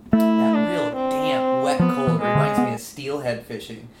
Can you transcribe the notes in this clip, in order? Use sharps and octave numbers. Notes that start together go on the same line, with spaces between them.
A3 E4
D4
C4
F3 B3
E3
G#3
D3
B3